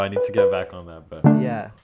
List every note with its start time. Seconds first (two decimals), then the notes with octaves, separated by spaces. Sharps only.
0.16 B4
0.38 B4
1.24 D3 A3 D4